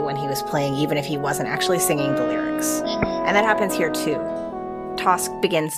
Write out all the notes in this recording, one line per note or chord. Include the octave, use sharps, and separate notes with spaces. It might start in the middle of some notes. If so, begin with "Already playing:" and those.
Already playing: B2 A3 G#4
C#3 F#3 A3
F#4
F#4
D#4
C#3 F#3 B3
E4
D#4
A2 E3 G#3 B3 E4
F#4